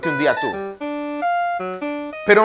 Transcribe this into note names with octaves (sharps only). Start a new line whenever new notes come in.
B4
A5
G3
D4
F5
F#3
D4
D#5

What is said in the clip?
que un día tuvo. Pero